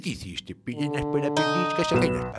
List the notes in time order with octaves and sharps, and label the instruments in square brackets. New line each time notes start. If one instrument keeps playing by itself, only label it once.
[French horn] D3
[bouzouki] D#4
[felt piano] B1 B4 E7